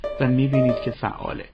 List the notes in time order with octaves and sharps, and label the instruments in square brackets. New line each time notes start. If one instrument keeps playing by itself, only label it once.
[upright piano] D5
D#5
D5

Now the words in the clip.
و می‌بینید که فعاله.